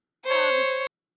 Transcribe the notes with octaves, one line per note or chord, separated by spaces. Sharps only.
C5 C#5